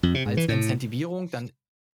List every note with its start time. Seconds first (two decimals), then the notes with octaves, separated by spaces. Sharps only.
0.03 F2
0.14 C3
0.26 G#2
0.37 E3
0.48 A2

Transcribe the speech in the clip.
als Incentivierung, dann